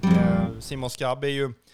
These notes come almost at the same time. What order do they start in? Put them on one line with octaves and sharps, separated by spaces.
G3 F2 G#3 A#3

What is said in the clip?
Eh, Simon Skrabb är ju